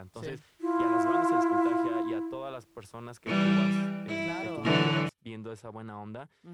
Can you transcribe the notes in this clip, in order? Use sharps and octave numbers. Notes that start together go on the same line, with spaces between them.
E4 F4
E3 G3
E4
D3 E3 F#3